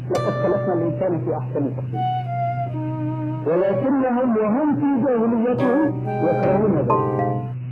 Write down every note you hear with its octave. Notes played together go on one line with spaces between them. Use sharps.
D5
F#5
F5
D#4
C#5
F#3 G3 D#4 C#5
G#3 G5
C#2 G2 B2
G#2 G4 A4 A5 C6
F5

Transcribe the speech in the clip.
لقد خلقنا الإنسان في أحسن تقويم ولكنهم وهم في جاهليتهم يكرهون ذلك.